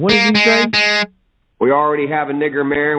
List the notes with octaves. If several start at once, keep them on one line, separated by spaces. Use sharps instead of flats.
A#3
G#3
G#3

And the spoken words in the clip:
What did he say? We already have a nigger mayor.